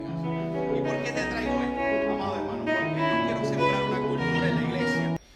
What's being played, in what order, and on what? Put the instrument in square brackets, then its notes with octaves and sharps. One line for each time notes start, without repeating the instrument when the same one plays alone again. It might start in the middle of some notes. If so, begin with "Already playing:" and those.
Already playing: [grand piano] C#3 E4
E3
[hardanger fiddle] B3 [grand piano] E4
[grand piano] G3
[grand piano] B3 [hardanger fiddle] C#4
[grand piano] C#3
[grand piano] C#4 [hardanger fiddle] D#4
[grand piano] B2
[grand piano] B1 [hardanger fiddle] D#4
[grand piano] B2
[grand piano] B3 [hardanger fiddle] C#4
[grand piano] B2
[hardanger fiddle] C#4 [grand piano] E4
[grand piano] G#3
G#3
G2
D#4
A#2
[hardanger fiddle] D#4 [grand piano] E4
[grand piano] D#3
[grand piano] C#4 [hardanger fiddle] E4
[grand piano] A#2
C#2
C#3
[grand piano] C#2 [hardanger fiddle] B4
[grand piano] B2
G#3
C#3
[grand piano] E2 [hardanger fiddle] A#4
[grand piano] D#3
A#3
B2
[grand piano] C#4 [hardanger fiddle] A#4
[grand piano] E3